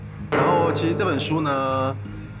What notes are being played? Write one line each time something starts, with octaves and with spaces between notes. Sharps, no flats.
D3 D#3 F#3 G#3 C4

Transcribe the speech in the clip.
然后其实这本书呢，